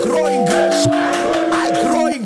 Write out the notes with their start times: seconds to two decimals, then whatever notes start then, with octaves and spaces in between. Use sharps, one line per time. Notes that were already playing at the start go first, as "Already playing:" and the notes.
Already playing: F4 B4
0.09 G3
0.23 G5
0.29 G3
0.35 F5
0.48 F4 E5
0.68 D4
0.87 F4 F5
1.06 F4
1.27 E4
1.46 E4
1.65 E4 F5
1.84 B3